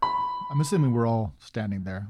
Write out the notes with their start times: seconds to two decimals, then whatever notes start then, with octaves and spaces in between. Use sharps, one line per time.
0.02 B5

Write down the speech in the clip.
I'm assuming we're all standing there.